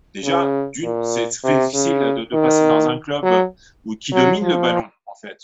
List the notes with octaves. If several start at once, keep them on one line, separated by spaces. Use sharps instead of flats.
C#3
A#2
C3
C#3
D#3
F#3
F#3
F3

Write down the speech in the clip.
Déjà, d'une, c'est très difficile de, de, passer dans un club où, qui domine le ballon, en fait.